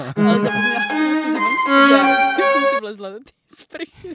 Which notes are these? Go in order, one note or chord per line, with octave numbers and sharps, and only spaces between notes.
G#3
G#5
D#4
C6
C#4
G5
C#5